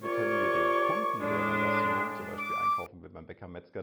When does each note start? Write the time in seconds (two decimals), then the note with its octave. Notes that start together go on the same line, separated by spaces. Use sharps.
0.04 C3 F4 A#4 C#5 D5 C#6
1.20 A2 G#3 D4
2.38 D6